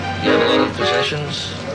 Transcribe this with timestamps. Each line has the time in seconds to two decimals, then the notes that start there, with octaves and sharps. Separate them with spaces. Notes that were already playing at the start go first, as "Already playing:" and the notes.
0.03 G5
0.25 C4 D#4 G#4 A#4 B4 C#5
0.80 F#4 G#4 D5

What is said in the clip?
You have a lot of possessions?